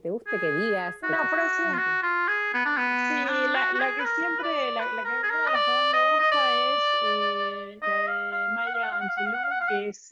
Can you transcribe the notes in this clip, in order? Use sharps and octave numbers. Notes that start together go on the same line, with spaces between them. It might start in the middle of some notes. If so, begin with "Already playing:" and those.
G#4
F#4
F4
F#4
F4
G#4
B3
D4
B3
B3
D4
F#4
F#4
G#4
B4
A#4
B4
D5
B4
A#4
G#4
A#4
D#5
D5
D#5
D#5
D5
D#5
F5
F5
F5
F#5
F5
F#5
F5
F#5
F5
F#5
F5
F#5
F5
F#5
F5
F#5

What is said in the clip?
te guste, que digas. Una frase, sí, la, que siempre, la, que una de las que más me gusta es eh, la de Maya Angelou, que es,